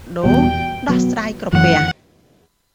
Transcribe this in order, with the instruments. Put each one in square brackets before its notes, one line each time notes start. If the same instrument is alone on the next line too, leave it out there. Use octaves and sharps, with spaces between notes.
[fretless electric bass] E2 B2 G3 [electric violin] G5
[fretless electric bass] B2 F#3 B3
[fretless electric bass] F#2 E3 A3 C#4 [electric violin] F#5